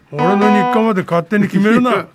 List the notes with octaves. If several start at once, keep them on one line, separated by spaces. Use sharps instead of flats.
B3
G4
B3